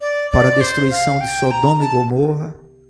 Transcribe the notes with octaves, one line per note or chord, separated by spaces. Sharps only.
D5
D5
C5
F5
G5
A#5
A5